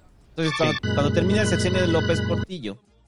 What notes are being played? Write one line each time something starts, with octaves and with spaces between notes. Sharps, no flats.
A5 C#6 D6 A6
F#2 A#2 G#3 B5 F#6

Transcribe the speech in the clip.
Entonces, cuando, Sí. cuando termina el sexenio de López Portillo,